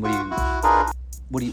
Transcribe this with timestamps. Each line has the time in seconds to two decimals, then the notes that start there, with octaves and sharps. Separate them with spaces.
0.04 F4 F#4 C#6
0.31 E4 F#4
0.63 D4 D#4 F4 G#4 A#4 B4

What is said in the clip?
What do you? What do you?